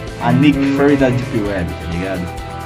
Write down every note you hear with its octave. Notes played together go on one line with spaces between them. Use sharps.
E3
C#3
C#3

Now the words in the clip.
a Nick Fury da Deep Web, tá ligado?